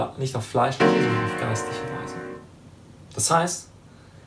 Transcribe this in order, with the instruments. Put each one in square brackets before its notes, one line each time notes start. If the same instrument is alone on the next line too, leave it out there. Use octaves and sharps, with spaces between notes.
[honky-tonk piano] D3 D#3 F#3 A#3 C4